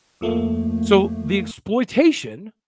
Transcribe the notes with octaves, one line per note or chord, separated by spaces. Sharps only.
F2 F3 A3 A#3